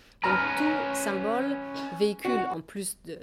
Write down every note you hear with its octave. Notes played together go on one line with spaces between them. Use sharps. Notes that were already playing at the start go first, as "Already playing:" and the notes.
C#4 B4 A#5 F6
F#4